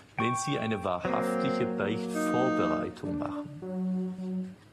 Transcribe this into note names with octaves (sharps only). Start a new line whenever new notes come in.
G5 C#6
F#3 A#3 C4
D#4
D4
F#3
F#3